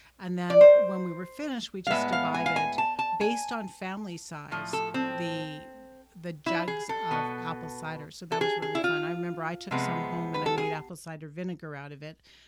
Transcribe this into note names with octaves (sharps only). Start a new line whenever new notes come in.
D5
C5
F5
A2 G#3 B3 E5
F5
G#5
F5
G#5
A5
A5
G#5
A2 F3
A4
C4
E4
G#4
A4
B2 B3
A4
G#4
G#4
E4
F4
C3 F3 G#3 B3
B4
A4
G#4